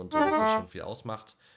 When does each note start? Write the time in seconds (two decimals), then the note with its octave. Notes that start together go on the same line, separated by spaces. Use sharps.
0.14 D#4
0.19 D4
0.25 G4
0.31 D#4
0.37 A3